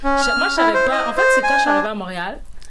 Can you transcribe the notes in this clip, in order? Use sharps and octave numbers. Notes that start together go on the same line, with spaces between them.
C#4
F6
E4
C5
D#5
C5
G#5
D4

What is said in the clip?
je- moi je savais pas. En fait, c'est quand je suis arrivée à Montréal,